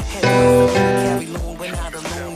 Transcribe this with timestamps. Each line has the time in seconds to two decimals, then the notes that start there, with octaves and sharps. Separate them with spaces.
0.23 B2 G3 B4
0.75 B2 G3